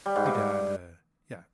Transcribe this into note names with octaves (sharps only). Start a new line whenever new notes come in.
G3
G#2
G2